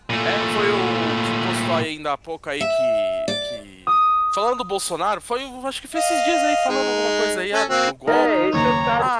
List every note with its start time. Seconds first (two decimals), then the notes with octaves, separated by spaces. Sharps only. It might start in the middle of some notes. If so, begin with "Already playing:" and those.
0.10 A#2 A3
2.61 E5
3.28 D5
3.87 D#6
5.95 D#5 F5
6.69 G#3 D#4
7.53 C#4 A4
7.69 A#3 C4 F#4
8.07 D#4 A#4
8.53 F#1 D#2 C#5 A#5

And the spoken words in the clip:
É, foi o, o que postou aí ainda há pouco aí que. que... Falando do Bolsonaro, foi, o- acho que foi esses dias aí falando alguma coisa aí, ah, do, do golpe. É, esse otário Ah.